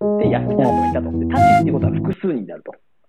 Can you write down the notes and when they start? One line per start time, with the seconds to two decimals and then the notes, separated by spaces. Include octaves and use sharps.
0.01 G#3
0.23 B1
0.47 G#3
0.64 A5
0.69 E2 G#5
0.91 E2
1.13 E2
1.37 G#1 F5
1.59 E3
1.82 G#1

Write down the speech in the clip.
てやってた人がいたと。でたちってことは複数人であると。